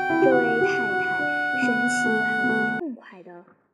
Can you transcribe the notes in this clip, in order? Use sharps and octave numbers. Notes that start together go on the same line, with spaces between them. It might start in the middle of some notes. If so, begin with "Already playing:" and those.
Already playing: F#4 G5
E4
G4
F#4 F#5
G4
F#4
D4
C4
B3
A3
B3
A3